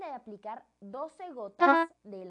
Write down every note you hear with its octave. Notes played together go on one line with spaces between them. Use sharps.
F4
C#4
E4